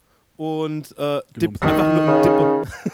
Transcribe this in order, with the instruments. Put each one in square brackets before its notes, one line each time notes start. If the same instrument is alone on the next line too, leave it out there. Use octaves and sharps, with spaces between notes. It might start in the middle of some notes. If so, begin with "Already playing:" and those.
[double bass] D#3
[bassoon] C#3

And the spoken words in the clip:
Und äh, Dip, einfach nur ein Dippe.